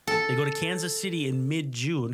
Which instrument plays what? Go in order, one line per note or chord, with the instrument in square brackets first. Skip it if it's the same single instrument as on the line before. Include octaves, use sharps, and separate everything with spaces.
[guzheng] A4